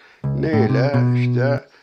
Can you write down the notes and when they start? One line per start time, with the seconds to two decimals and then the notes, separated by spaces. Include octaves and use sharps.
0.24 C#2
0.53 A2
0.69 C3
0.94 B2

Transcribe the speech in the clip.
Neyle? İşte